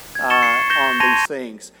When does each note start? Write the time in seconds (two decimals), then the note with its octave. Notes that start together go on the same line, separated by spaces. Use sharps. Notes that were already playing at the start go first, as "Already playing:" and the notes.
0.15 G#6
0.30 C#6 A6 C#7 E7 G7
0.43 C7 C#7
0.70 G6 A#6 E7 G7
1.00 A5 C6 G#6 A#6 D#7 F7